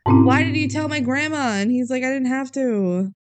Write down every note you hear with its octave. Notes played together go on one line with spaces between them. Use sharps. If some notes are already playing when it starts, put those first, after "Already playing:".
G#2 B2 C4 C#4 E4